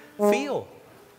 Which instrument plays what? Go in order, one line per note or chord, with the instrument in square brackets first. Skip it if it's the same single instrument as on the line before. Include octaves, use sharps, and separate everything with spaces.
[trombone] G#3